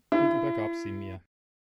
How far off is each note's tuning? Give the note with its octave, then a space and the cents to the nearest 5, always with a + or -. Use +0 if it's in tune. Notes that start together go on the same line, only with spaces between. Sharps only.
E4 +35